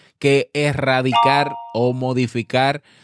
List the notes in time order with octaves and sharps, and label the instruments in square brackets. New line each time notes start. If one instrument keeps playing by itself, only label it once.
[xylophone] F5 G#5 A#5 D6